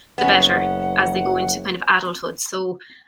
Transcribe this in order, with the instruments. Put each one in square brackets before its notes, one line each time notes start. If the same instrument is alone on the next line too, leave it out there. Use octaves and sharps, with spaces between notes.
[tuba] F#1 [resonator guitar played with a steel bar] B3 C#4 [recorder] F#5